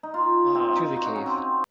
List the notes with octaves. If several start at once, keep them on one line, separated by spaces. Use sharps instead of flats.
D#4
F4
C4
D#4
F#4
D#4
C#4
C4